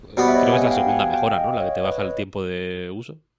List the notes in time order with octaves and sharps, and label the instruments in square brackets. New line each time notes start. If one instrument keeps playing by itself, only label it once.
[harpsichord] B2 G3 B3 [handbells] C5 D5
[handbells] E5
C#5 D#5
F#5 G#5
F5 G5
F#5 G#5
F5 G5
D#5 F5
C#5 D#5
B4 C#5
D#5